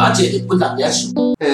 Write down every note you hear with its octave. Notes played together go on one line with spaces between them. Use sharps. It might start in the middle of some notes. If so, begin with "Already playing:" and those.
Already playing: A#2 F#3 B3
B3 D4